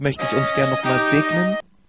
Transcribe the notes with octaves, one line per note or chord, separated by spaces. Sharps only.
C#4 D#5
D#4 G4
D#5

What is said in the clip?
möchte ich uns gern nochmal segnen.